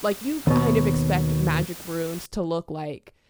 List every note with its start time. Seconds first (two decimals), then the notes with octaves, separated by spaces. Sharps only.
0.47 D#2 B2